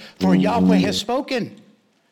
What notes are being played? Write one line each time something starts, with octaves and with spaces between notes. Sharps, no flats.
F#2
F#2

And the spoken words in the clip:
for Yahweh has spoken.